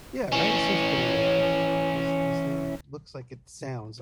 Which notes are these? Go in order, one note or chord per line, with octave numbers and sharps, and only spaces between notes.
E3 C#4